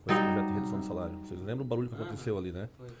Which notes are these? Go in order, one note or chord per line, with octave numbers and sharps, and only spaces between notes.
F#3 G3 D#4